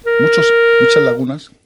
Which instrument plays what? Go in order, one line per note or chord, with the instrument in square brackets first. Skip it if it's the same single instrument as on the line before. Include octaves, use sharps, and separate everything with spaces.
[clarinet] A#4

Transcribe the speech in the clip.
muchos, muchas lagunas,